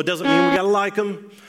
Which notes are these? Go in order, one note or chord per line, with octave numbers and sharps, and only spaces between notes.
C#4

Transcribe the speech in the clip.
It doesn't mean we got to like them,